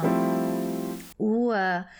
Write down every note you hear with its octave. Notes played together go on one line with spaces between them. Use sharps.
F3 G3 A3 C4 E4